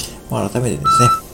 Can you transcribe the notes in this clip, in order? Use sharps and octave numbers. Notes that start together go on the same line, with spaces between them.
E6